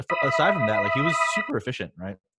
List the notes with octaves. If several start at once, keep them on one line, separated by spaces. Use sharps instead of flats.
E5 B5 D#6